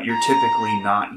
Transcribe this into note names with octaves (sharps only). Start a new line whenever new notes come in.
A#5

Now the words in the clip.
you're typically not